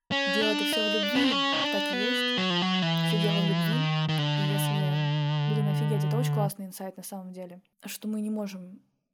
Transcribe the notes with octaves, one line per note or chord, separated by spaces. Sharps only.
C#4
D4
D#4
D4
B3
C4
C#4
D#4
D4
B3
F#3
F3
F#3
E3
D#3
D#3
D3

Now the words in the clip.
Дело это все в любви. Так и есть. Все дело в любви. И если, блин, офигеть, это очень классный инсайт на самом деле, что мы не можем